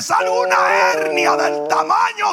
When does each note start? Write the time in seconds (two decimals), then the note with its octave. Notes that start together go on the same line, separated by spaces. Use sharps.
0.20 F#3
0.57 F#3
0.69 G3
0.81 F#3
0.93 D#3
1.12 D3
1.67 D#3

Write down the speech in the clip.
salga una hernia del tamaño